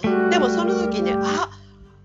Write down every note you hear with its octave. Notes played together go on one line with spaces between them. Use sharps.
G3 A3 F#4
A#4
G4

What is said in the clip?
でもその時ねあっ